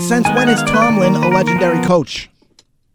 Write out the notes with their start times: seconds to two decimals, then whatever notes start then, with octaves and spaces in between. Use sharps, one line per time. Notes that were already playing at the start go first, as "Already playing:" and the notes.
Already playing: F3
0.25 D#3 G#3 B3 G#5
0.37 G#5
0.47 F#5
0.58 F5
0.67 D5
0.74 B4
0.82 D5
0.90 D#3 A#3
1.23 B4
1.31 A#4
1.47 A#4
1.56 F3 B3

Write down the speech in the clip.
Since when is Tomlin a legendary coach?